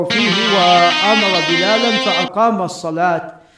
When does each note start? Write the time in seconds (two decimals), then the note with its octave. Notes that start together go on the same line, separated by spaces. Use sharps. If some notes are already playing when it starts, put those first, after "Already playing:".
0.11 A#3
0.18 G#3
0.26 F3
0.32 G3
0.47 F3
0.61 G#3
0.75 C4
0.90 D#4
1.04 C#4
1.19 D#4
1.34 D#4
1.49 C4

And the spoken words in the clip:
وفيه وأمر بلالا فأقام الصلاة